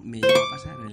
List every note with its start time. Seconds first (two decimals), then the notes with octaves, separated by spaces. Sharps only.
0.23 C5
0.29 C#6
0.35 D6